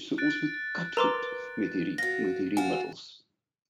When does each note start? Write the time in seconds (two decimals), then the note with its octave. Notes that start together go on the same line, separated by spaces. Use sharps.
0.18 F#6 A6 D7
0.97 A#4 B4 A#5 C6 D6
1.98 F4 F#4 A#6
2.57 F4 F#4 G#5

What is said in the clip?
So ons moet katvoet met hierdie met hierdie middels.